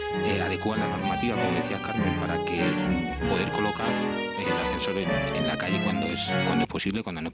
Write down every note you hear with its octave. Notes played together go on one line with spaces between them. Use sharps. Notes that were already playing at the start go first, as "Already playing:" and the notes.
Already playing: G#4
F#2 D#3 F#3
F2 C#3 F3 G#3 B3 G#4
G4
A#2 F#3 B3 D4 F#4
G4
F2 D3 F3 G#3
G#4
D3 F#3 A#3 D4 G4
F#4
E2 C3 F3 A#3 D4 G#4
G#4
B2 G#3 B3 D4 G#4
A#4
D#3 F#3 B3 D4 B4
C#3 F#3 A3 D5
D#5
G#2 F3 G#3 E5
F5
C#3 F#3 A#3 C#4 F#5